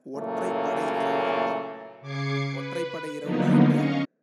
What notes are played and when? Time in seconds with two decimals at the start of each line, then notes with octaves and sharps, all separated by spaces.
0.15 A#2 C#3 E3 F#3 A3 A#3
2.01 C#3 D6 G#6 C7 C#7
2.52 B4
3.22 D3 F3 F#3 A#3 B3 D#4
3.72 C#4 D#5 F5 C#6